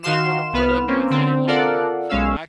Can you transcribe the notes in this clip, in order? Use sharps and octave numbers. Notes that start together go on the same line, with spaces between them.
D#3 F#4 F5 C6 E7
C2 B3 B4 F6
A#3 C4 C#4
D3 C4
F4 A4 A#4 D5 F5 F#5
B1 G#3 C#4 F5 E6